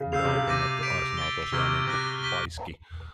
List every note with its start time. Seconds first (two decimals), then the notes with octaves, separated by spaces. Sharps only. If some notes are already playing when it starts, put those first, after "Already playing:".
Already playing: C#3
0.12 C#3 E6 G6 C7 F7
0.24 C3
0.35 C#3
0.47 C3 D6 G6 A#6 D#7
0.82 G6 B6 D7 F7
1.17 A6 D7 G7
1.52 C3 C#6 F6 G#6
1.87 C3 D6 F#6 A#6
2.23 G6 B6 D#7 G7